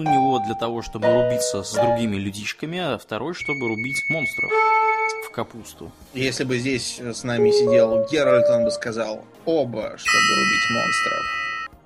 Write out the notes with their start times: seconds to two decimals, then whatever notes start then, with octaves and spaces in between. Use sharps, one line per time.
0.06 G5
1.02 B4 D#5 A#5
1.74 A#4 D5 G#5
3.41 C#7
4.50 A4
7.38 G#4
7.67 C#5
8.24 D5
10.05 D#6 E6 A#6 B6 D#7 E7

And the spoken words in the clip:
у него для того, чтобы рубиться с другими людичками, а второй, чтобы рубить монстров в капусту. Если бы здесь с нами сидел Геральт, он бы сказал оба, чтобы рубить монстров.